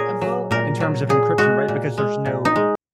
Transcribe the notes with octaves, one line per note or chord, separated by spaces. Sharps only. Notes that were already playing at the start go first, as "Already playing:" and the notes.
Already playing: A#2 G#4 A#4 C#5
F#3
A#2 A#4
F#3
A#2 G#4
G#3 F#4
A#2
G#3
A#2
D#4
G#3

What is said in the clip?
well and in terms and, of and- encryption, right? Because there's no